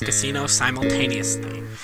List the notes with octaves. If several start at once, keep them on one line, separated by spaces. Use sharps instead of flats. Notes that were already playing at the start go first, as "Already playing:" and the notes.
G#2
A2 C#4 A#4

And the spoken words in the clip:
casinos simultaneously.